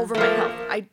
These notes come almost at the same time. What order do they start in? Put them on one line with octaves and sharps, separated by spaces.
A3 F3 A#3